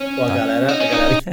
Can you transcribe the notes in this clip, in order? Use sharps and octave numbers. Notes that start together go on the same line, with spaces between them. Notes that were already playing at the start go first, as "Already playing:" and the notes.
Already playing: C#4
D#4
C#4
D#4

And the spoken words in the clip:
Pô, a, Tá. galera, a galera que